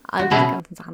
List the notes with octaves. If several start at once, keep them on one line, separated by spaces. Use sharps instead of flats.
F#4
B2 C#4 E4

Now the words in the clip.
All diese ganzen Sachen.